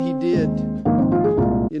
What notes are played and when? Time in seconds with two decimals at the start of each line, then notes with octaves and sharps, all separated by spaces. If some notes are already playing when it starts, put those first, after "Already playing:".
Already playing: C4
0.33 D#2 D#3 G#3
0.85 A#1 G#2 D#3 G#3 A#3
0.99 C4
1.12 F4
1.24 G#4
1.37 C2 A#2 G#3 F4